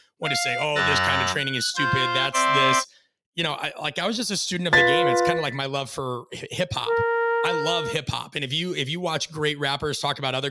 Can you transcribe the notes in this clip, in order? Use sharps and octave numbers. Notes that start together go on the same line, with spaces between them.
F5
F#2 A#5 E6 F#6 A6
F#6
F4 C5 G6
C4 C5 D5 E5 C6
F4 B4 A6 B6
A#4